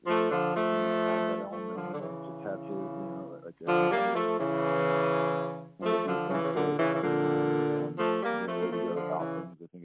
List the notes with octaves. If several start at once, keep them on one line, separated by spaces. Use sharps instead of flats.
F3 A3
D3 F3
F3 A3
F3 A3
D3 F3
D3
C#3 E3
D3 F3
G3 A#3
F3 A3
C#3 E3
F3 A3
D3 F3
C#3 E3
C#3
A#2 D3
C#3 E3
E3
A#2 D3
F3 A3
G3 A#3
F3 A3
A#3
F3 A3
D3 F3
C#3 E3